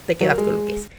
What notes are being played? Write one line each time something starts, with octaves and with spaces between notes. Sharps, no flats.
F#3
A#4
G#3